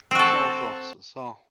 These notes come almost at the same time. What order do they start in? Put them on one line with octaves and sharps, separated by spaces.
C4 F#4 A4